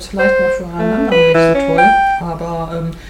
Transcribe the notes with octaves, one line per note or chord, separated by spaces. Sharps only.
C5
A3
B4
E3
C#4
G5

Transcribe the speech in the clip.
es vielleicht mal für einen anderen nicht so toll. Aber ähm,